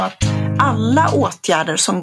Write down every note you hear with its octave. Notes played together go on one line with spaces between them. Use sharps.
G#2 C3 D#3